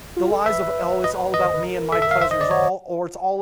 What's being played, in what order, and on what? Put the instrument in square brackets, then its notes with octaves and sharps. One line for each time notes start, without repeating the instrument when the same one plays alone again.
[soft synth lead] F4
A4
[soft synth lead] B4 [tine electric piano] E5
[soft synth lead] B4 [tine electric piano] D#5
[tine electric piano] D#5
[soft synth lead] C5
B4
A#4
[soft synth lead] A4 [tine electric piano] E5
[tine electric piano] E5
[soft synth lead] A#4 [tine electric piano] F5
[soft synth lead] C5 [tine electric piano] E5
[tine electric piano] D#5
D5
C#5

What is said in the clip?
The lies of, oh, it's all about me and my pleasures, all, or it's all